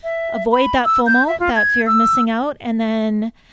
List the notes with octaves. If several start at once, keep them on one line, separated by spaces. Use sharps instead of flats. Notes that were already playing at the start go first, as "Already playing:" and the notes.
E5
B5
E6
G6
E5
F4
G#6
E6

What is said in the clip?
avoid that fomo that fear of missing out and then